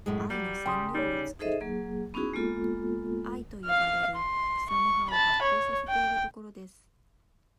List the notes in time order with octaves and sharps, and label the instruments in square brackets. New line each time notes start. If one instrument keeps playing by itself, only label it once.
[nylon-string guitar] F#2 A2 G#3
[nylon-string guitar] F#3 [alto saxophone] G3
[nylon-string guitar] C#3 [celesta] G5 C6 D#6
[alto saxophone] G3 [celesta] D#4 C#5
[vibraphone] D#4 G#4 A4 C5 D#5 E5
F#3 A#3 G#4
B3 C#4 D#4 E4 F#4 G#4
G#3 A#3 B3 F4 A4
[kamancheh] F5 F6
C6
C#6
A5 B5
C#5
G5